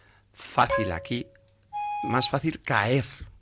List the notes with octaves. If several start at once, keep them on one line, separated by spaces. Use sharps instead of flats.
C#5 C6 G#6
G#5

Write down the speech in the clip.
fácil aquí, más fácil caer